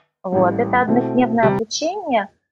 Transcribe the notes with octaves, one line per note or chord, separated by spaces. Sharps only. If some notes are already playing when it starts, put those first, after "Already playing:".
A1 A2 G3
B2 A3 C4 E4
C3 G3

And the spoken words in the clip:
Вот. Это однодневное обучение,